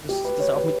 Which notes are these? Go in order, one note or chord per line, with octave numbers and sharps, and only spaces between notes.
G4
B4
C#5
B4